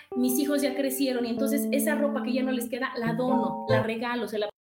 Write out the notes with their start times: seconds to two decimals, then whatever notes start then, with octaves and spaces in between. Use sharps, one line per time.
0.12 G4
1.37 A3
3.06 E3
3.28 A3 C#5 G5 A#5
3.70 A#2 B3 C5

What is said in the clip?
mis hijos ya crecieron y entonces esa ropa que ya no les queda, la dono, la regalo, se la